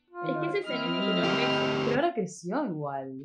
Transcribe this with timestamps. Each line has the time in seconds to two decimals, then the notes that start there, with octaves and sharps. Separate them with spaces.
0.10 F4
0.65 C4 E4 D#5 F6
1.24 D2 G4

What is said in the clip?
Es que es ese nene que no crece. Pero ahora creció igual.